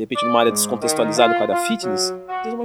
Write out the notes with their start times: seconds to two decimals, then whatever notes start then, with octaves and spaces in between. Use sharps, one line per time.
0.15 D5
0.47 G#2
0.81 D#3
1.17 F4
1.51 F4
1.82 F#3
2.29 F#4